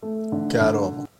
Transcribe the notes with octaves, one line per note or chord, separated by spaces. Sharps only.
A3
D3
D3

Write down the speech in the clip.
God awful.